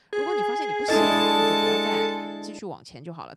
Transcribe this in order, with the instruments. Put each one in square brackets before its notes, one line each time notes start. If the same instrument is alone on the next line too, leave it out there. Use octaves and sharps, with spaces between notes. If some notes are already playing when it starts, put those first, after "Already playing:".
[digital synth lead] G#4
[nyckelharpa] G#3 A5 [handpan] D4 E4 D#5 [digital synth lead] A4